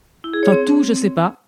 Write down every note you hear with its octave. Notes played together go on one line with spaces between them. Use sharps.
E4
G#4
C#5
C4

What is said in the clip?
Enfin, tout, je sais pas.